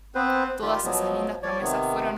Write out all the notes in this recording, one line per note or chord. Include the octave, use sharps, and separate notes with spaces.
B3 C4 B4 C5
D#3 G3 F4 G4
B2 F3 F#3 B3
F3 C#5 D5
C3 D#3 B3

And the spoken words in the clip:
Todas esas lindas promesas fueron